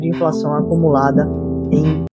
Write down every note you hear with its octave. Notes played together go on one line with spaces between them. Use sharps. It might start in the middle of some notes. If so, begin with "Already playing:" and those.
C3
A3
E2
C3
E2
C3
E2